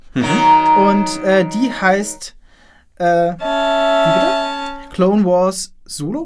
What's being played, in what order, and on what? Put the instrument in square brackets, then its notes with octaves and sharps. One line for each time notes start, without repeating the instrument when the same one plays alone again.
[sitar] D#3 F#3 D#4
[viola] C#4 A5 [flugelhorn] E5